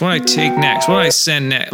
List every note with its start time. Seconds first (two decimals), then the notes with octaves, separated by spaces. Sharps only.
0.12 B3
0.25 F#4
0.38 G5
0.57 A#5
0.76 E5
0.90 B4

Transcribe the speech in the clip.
What do I take next? What do I send next?